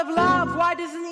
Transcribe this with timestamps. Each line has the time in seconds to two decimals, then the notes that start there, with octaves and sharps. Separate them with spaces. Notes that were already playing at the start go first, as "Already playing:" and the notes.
0.17 E2 C3 F#3 A3
0.27 C#4